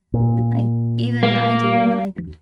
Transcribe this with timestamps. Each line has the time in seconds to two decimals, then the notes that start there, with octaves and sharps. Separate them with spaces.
0.14 A#2
1.23 A#3